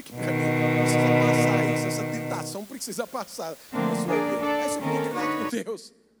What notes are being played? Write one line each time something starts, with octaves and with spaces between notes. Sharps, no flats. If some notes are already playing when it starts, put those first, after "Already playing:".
B2 D#3
D3 F3 A3 A#3 C4 D4
A#3 D4 G#4 A#4 D5
D4 A4 D5
D#3 A#3 C4 C#4 A4 A#4
D3 D#4 F#4 B4 C#5